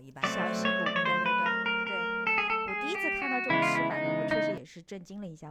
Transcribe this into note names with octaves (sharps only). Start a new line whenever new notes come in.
F#3 A3 C4 D5
C#5
D5
C#5
C5
B4
A#4
A#4
A#4
A4
G#4
A4
G#4
G4
F#4
C#3 E3 G#3 B3 E4
F4
E4
D#4
D#4